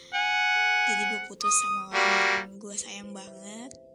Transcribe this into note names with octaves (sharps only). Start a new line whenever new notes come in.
F#5 G#5
D#6
G3 A#3 F#4